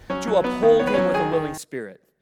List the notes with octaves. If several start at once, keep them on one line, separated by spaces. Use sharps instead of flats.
F#3 C#4 C#5
F#3
B3 B4
D#3
B3 C#5
B4
F#3 C#4 C#5
D#3 G#4 G#5
D#3